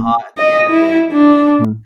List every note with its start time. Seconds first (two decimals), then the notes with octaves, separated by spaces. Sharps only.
0.38 D#5
0.70 E4
1.12 D4